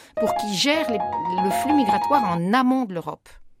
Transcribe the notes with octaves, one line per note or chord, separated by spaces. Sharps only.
D#5
F5
G#5
D#5
F5
G#5
A#5
A#5
G#5
F5
G#5
G#5
A#5
G#5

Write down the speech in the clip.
pour qu'ils gèrent le flux migratoire en amont de l'Europe.